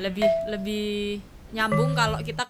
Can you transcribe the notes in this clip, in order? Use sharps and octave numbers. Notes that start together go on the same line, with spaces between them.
E5
D#3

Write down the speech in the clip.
Lebih lebih nyambung kalau kita